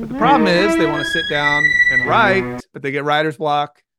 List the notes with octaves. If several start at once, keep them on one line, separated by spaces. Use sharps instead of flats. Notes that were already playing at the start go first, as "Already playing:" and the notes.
D#3
E4
G#6
B6
B2